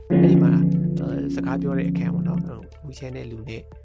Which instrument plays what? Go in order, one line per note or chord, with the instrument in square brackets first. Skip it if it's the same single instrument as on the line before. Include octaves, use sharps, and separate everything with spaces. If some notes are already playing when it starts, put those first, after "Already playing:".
[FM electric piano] D3 E3 F3 G#3 B3 C#4